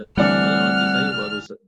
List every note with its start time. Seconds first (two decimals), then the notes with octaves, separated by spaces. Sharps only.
0.17 D3 E3 G3 A3 C4 D4 F#5 F6